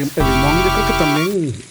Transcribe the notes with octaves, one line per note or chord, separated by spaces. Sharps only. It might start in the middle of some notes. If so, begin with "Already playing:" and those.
F1 C#3 E4 G4 C#6 D6 F6